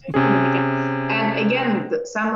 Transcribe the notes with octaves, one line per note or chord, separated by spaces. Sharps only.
C3 C#4 G#4